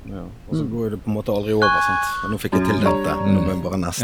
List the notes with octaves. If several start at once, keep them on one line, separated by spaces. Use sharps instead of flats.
G#5 C#6 F#6
F#2
G3 D4 C#5 A#5